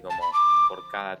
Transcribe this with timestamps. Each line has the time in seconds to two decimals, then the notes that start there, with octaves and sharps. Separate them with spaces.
0.10 A5
0.22 B5
0.33 D6